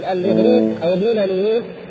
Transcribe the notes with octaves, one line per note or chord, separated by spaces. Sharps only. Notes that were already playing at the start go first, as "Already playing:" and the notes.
A2